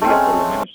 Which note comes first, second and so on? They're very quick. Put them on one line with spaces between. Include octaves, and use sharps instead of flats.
A3 C4 C#4 G#3